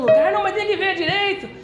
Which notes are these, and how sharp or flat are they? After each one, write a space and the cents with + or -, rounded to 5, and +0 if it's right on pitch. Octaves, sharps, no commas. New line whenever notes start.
D#5 +30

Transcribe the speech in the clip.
lugar, não, mas tem que ver direito.